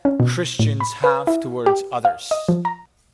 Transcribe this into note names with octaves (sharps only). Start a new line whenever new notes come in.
C#4
B2
A2
B5
B4
E4
G4
F5
D#5
F3
A#5